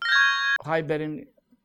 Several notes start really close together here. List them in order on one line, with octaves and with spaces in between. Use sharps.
F6 A#6 G6 G#6 C#6